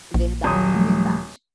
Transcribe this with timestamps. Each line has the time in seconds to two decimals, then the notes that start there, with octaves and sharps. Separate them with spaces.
0.14 A#1
0.44 D#1 F#3 D#6
0.75 F3 G3 A3